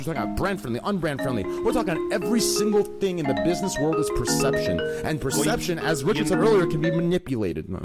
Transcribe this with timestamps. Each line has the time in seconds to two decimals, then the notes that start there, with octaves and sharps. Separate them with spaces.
0.16 G#3 D#4 F5
1.19 F3 C#4 D#5
1.44 F4
1.58 F4
1.70 D#4
1.95 F4
2.21 G#3 C#4 G#4
2.39 F4
2.56 G#4
2.72 G#5
3.24 G#3 C#4 F5
3.37 D#5
3.50 F5
3.63 A#5
3.76 D#5
3.93 G#4
4.10 F4
4.27 D#3 A#3 C#4
4.40 G#4
4.53 D#5
4.66 D#5
4.79 A#4
5.30 D#3 A#3 D#4
5.81 G#4
6.16 D#4
6.33 D#3 A#3 C#4 D#4
6.59 F4
6.84 C#5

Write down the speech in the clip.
We're talking about brand friendly, unbrand friendly. We're talking about every single thing in the business world is perception, and perception, as Richard you- said earlier, can be manipulated.